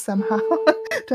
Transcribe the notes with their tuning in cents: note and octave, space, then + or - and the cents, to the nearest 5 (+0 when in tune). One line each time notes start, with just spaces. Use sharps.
A4 +15